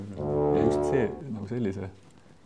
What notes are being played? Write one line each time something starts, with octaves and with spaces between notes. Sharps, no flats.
D2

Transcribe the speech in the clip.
-hmm. ja just see nagu sellise,